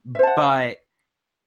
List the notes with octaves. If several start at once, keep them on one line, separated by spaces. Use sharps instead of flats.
C5 E5 F#5 A5